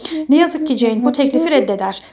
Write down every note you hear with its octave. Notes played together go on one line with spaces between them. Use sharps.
E4
D#4
E4
D#4
B3
A#3
B3
C#4
D#4
E4
G4